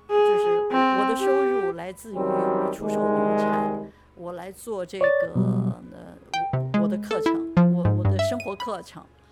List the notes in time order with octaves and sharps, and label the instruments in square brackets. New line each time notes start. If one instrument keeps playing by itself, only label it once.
[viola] G#4
C4
G4
[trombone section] D#3 F#3 G3 C4 C#4
C2 D#3 G#3
[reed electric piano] C#5 D5 A6
B2 F#3 G3
[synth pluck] G5
C3
G#3
A4
E4
F3
G#2
G2
E5
D#7
B5